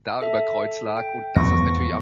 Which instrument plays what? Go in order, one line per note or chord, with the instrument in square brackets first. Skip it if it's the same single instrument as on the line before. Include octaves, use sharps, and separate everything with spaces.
[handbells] A4 E5
G5
[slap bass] E2 F3 B3 [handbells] C#6 A#6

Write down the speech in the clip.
da über Kreuz lag und dass das natürlich auch